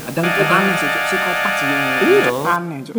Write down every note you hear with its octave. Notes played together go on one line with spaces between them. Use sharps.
D5 D#5 F5 F#5 G#5 A5